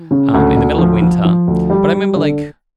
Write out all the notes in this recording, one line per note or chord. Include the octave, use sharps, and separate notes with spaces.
C#3
D2
D2
F3
F3
F3
D2
G3
G3
D3